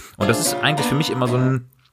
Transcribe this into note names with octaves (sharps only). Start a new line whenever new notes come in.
D4 F4 G#4 C5 E5
A#2 C#3 G3 F4
A#3 B3 D4 A#5
D2 G2 B2 D#5 E5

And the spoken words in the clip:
Und das ist eigentlich für mich immer so ein